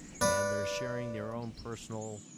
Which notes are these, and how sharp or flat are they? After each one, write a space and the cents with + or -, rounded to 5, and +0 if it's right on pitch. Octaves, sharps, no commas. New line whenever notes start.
B4 +0 D5 +0 F#5 -25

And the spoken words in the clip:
and they're sharing their own personal